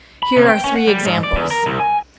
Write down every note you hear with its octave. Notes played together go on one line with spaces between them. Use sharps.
B5
C3
G5
C#4
F#5
G3
G#2
D5
E2
A#4
C2
G#5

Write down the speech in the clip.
Here are three examples.